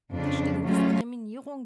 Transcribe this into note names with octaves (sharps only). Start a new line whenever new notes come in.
F2 C#3 D4
F#3 G#3 A3 C#4 F4